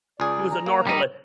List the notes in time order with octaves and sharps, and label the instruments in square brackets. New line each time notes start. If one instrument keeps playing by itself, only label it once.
[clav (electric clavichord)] C#2 G#4 [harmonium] D5
[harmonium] A#5
[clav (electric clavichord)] A#3
[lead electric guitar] G3 D#4